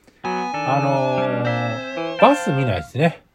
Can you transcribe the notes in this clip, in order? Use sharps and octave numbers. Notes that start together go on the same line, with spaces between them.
F#3 B3 G#5
D#3 D4 A4
G3 C#4
C4 C5 E5 G#5
E3
F5 G5 A5